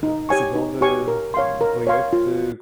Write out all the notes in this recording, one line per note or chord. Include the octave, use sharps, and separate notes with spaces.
D#4
G4 C#5 G#5 C#6
D#4
G4 C#5 G#5 C#6
A#4
C#5 F5 C6
A#4
C#5 F5 C6
F4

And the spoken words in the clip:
przygody, projekty,